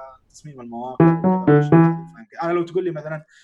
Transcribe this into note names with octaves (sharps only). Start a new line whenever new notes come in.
E3
F#3
D3
E3